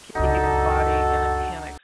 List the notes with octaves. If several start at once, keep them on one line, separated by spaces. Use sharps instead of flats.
C#2 F#2 D4 D#4 F#4 A4